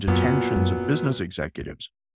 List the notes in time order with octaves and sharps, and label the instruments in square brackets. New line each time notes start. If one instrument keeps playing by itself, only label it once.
[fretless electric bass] F#2 [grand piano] A#2 F#3 B3
[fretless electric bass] F#2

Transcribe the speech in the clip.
detentions of business executives.